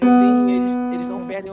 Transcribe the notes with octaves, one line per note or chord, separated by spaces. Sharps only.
B3